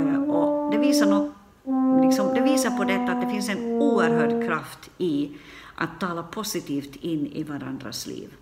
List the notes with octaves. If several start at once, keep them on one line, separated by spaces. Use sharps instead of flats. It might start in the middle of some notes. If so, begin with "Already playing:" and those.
Already playing: C#4
D4
C4
C4
B3
A#3